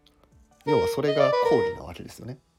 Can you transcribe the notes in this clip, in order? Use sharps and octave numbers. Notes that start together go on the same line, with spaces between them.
A#4
D#5
D5
B4
A#4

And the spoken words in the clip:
要はそれが公理なわけですよね。